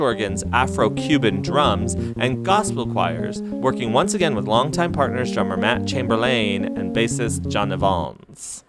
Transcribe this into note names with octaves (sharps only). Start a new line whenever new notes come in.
G3
F2
F2
G3
C#3
C4
C#3
C#3
F3
F2
G3
A#2
A#2
A#2
G3
A#2
A#2
G#3
G#3
G#3
C#4
G#3
G#3
G#3
G#3
C3
C3
F3
G2
A#3
G3
A#3
A#3
G2
C#4
A#3
A#3
A#3
C#4
A#3
C#3
C#3
F2
C#3
C#3
F2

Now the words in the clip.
organs, Afro Cuban drums, and gospel choirs, working once again with longtime partners drummer Matt Chamberlain and bassist John Evans.